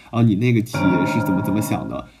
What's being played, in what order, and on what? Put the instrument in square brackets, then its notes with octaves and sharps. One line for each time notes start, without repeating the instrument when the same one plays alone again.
[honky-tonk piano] G#1 D2 C#4 A#5 F6 D7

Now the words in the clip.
啊，你那个题是怎么怎么想的？